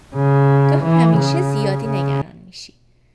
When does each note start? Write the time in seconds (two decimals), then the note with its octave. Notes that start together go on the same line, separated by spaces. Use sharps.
0.15 C#3
0.83 E3
1.17 C#3
1.85 C#3